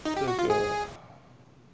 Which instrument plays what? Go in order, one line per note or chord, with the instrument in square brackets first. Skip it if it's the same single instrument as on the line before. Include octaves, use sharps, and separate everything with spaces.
[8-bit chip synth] D#4
G4
F#4
F4
G#4